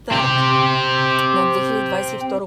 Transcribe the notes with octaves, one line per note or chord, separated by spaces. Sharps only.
C4 G4